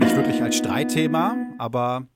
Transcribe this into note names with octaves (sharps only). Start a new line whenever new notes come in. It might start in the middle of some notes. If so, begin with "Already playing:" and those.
A#3 B3 D#4 F4 F#4